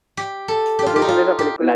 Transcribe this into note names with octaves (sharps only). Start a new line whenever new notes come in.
G4
A4
G4
F4
G4
D#4
F4
G4